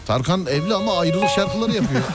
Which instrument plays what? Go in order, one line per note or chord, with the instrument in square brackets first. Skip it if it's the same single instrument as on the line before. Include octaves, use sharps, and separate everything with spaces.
[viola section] C#5
[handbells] G#5